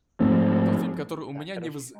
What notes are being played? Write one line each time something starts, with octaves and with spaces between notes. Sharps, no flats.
G#2 F3 A3 C4